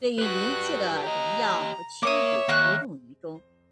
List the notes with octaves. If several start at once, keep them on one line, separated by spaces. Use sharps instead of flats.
F#4 G4 B4 F#6
G4 D#5 A#5
A#3 A#4 C#5 E5 D6 D#6
D#2 A#3 C#6 F#6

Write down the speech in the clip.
对于一切的荣耀和屈辱无动于衷，